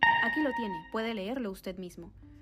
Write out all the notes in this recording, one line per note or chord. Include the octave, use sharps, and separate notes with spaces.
A#5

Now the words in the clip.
Aquí lo tiene, puede leerlo usted mismo